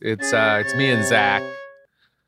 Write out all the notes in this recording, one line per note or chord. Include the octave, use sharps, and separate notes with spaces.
C#4 G#4 A6
C3 C#5